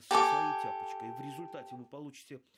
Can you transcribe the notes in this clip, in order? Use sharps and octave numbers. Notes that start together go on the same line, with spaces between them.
G4 A4 G#5 D6